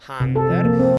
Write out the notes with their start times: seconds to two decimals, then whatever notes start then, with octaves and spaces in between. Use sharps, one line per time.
0.20 C3
0.36 A4
0.50 F3
0.64 A#3
0.79 C4